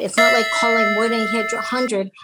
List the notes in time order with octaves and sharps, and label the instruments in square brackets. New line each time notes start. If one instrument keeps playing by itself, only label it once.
[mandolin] E5 [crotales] E6 A6 C7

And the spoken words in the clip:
It's not like calling 1 800.